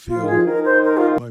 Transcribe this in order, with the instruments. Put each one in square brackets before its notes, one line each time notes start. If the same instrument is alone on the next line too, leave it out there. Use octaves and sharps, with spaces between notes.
[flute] F4
[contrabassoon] F3
D#3
[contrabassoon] F3 [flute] G#4
[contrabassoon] D#3 [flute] A#4
[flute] C5
A#4
F4